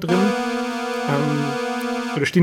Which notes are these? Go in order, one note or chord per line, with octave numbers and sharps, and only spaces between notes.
A#3 B3